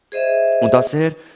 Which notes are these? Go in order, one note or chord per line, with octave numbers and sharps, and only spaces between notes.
G#4 C5 D#5 E5